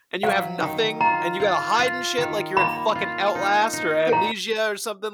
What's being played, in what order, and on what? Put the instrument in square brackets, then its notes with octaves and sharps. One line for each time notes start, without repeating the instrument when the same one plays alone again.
[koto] F#3 [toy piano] F5
[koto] D#3
[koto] F4 [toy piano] A#5
[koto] F4
F4
D#3
[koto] A#3 [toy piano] B5
[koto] F4
D#4
D#4
[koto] A#2 [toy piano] A#5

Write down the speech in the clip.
And you have nothing, and you gotta hide and shit like you're in fucking Outlast or Amnesia or something.